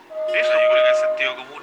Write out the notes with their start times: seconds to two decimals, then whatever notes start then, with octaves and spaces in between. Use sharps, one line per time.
0.12 D#5